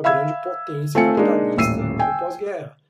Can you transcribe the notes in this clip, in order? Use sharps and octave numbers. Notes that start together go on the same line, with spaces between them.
E5 F5 B5 E6 G#6
A3 C4 F4 G#5 C#7
G#3 A#3 D4 D#4
D#1 A1 E6 C7 D#7
G5 G#5